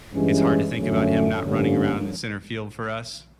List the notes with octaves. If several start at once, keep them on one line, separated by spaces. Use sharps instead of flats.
G2 E3 G#3 C#4
F#2 D3 F3 A3 C#4
G2 D3 F3 A#3 C#4